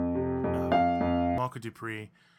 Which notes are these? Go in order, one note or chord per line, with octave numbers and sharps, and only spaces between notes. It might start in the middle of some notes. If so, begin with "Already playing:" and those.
Already playing: F2
C3
F2
F2 F5
F2